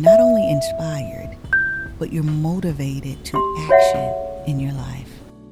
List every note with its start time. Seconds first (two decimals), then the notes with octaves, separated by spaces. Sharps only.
0.06 E5
1.53 G6
3.34 G4 C6
3.69 F#4 C#5 E5 F#5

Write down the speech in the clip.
not only inspired, but you're motivated to action in your life.